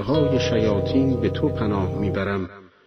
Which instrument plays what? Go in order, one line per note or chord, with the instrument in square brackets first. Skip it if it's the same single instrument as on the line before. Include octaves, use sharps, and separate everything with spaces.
[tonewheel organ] F#2 C3 D#3 [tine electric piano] B4 D#5